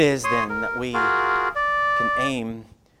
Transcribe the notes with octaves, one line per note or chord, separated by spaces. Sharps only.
C#5 C6 D#6
A#4
F4 F#4 G#4 A#4
D5